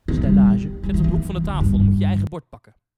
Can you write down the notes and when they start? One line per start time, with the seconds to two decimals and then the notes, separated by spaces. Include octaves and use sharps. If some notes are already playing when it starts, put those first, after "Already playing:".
0.08 B2
0.17 E3
0.23 G3
0.83 G3
0.94 E3
1.04 E3
1.14 E3
1.44 D3
1.60 G2